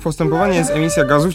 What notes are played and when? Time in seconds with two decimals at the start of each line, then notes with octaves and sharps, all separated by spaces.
0.23 G4
0.33 F#5
0.44 C#5
0.55 C4
0.66 D5